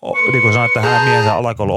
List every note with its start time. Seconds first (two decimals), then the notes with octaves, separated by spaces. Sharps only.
0.14 B4 C6 C#7
0.83 G#4 A5 A#5 G6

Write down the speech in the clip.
niin kuin sanoin, että hänen miehensä alakoulun